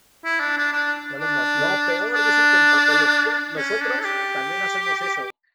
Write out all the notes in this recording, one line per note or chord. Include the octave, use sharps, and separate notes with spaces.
E4
D4
D4
D4
D4
D4
C#4
D4
A4
G4